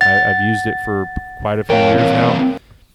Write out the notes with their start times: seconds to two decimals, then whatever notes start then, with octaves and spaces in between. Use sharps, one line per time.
0.01 F#5 A6
1.70 F2 A#4 C#5 F5 G5
1.98 C3 E3